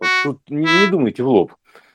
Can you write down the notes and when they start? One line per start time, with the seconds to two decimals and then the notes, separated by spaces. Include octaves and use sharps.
0.03 F#4
0.66 E4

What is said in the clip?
Вот тут не, не думайте в лоб,